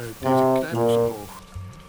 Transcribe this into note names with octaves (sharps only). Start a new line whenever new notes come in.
C3
A#2